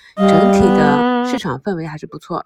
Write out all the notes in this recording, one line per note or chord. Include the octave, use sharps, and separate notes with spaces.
G3 D#5 F5
B3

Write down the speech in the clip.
整体的市场氛围还是不错。